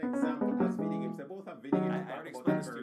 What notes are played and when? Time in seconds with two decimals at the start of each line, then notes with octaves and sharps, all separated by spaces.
0.03 B3
0.13 C#4
0.22 B3 D#4
0.41 G#3 B3
0.51 B3
0.60 F#3 A#3
0.79 E3 G#3
1.72 D#3 F#3
2.47 D#3 F#3